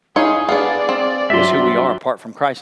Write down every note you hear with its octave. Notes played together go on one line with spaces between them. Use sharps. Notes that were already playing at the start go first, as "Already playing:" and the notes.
D#4 E4 G#4 C#5 F5 C6
B3 D4 G#4 D5 F5
C4
G2 F#3 E5 C6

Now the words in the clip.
This is who we are apart from Christ.